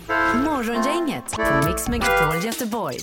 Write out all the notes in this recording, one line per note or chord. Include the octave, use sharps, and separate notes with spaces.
E4 A4 C5 F5
A3 C4 F4
A3 E4 A4 D5
G4 B4 F5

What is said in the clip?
Morgongänget på Mix Megapol Göteborg.